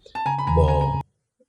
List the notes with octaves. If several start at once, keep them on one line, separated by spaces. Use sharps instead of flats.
A5
C#3 G#5 A#5
B5
G#5 A#5
C#3
G#5 A#5
A#5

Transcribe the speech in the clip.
با